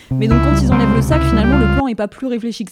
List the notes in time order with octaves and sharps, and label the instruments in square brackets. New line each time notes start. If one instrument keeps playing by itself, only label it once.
[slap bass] C3
[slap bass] C#2 [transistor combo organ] E4
[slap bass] G3
[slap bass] C#2 [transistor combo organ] C4
[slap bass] C3
[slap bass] C#2 [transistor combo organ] E4
[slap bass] G3
[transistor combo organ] G4
[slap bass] C#2 [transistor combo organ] F4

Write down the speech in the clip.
Mais donc quand ils enlèvent le sac finalement le plan est pas plus réfléchi que